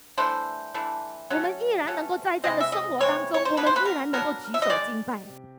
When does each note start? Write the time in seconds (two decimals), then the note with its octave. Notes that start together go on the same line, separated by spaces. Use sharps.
0.18 E3 A3 D4 C5
0.74 E3 A3 D4
1.30 F#3 A3 C#4
1.87 F#3 A3 C#4
2.44 E3 G#3 C4 D#5
2.60 E5
2.72 D#5
3.00 E3 G#3 C4 C#5
3.34 C#5
3.45 C5
3.57 F#3 B3 D4 B4
3.66 C5
3.76 B4
3.85 A#4
4.13 F#3 B3 D4 A#4
4.54 E5
4.62 D#5
4.70 D#3 G#3 D5